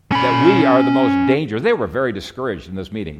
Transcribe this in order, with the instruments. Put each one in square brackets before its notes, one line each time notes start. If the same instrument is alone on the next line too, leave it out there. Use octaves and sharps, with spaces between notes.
[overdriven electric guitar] C#4 B5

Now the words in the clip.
that we are the most dangerous. They were very discouraged in this meeting.